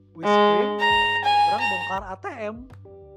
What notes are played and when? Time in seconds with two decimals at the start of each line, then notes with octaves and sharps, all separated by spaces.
0.24 G#3
0.81 A#5
1.24 G#5
1.60 A#5